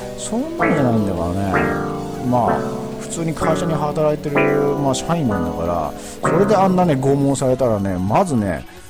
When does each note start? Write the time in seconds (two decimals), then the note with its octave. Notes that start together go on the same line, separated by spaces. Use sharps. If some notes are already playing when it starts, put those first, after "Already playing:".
Already playing: B2 G3 B3
0.59 G2 E3 A3 C#4
1.53 F2 D3 G3 A#3
2.47 C#2 B2 F#3 A3
3.41 F#2 D3 F#3
4.35 G3 C4 E4 G4 B4
5.29 G#3 B3 D4
6.23 D2 C3 D#3 F#3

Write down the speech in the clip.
そんなのじゃないんだからね、まあ、普通に会社に働いてる、まあ、社員なんだから、それであんなね、拷問されたらね、まずね、